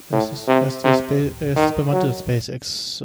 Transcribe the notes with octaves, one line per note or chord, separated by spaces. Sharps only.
A2
C3
C3
D#3
F#3